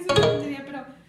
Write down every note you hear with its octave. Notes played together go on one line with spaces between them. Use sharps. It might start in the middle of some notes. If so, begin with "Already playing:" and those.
C#4
G#4
D#3